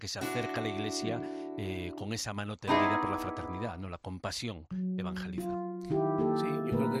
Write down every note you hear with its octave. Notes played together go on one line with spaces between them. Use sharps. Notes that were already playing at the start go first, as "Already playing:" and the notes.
D3 D4 E4 F#4
B3 C4 D#4 E4 G#4 D5
F#3
F4
D#3 E4 G4
A#3 G4 A4
A#2 D3 A3 A#3 A#4 B4